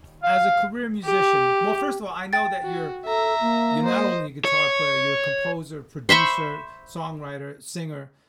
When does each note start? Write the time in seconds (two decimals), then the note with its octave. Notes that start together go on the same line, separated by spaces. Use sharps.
0.23 F5
1.05 G4
2.33 G5 A6
2.63 F#4
3.06 A4 E5 A#5
3.41 A#3
3.83 C5 D#5
4.45 C#5
6.09 C5 E5 B5 C#6